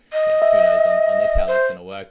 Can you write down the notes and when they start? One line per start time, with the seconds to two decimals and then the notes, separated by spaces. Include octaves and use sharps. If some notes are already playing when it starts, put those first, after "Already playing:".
0.12 D#5
0.42 E5
1.47 C5